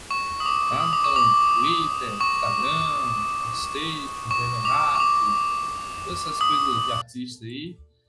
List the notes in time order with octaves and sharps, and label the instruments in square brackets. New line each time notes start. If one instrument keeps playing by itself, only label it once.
[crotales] C#6
D#6
D6
D#6
D6
C#6
D6
C#6
C#6
D6
C#6
D6
D#6